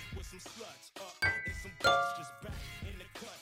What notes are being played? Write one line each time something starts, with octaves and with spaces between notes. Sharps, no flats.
G6 B6 C#7
C#5 F5 D6 F6